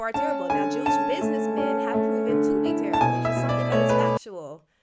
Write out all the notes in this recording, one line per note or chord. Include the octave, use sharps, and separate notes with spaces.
C#4 A5
D3 G#5
C#4 A5
A3
C#4
A3
D3
E4
A5
B2 G#5
E5
B2
D5
A3 C#5
B4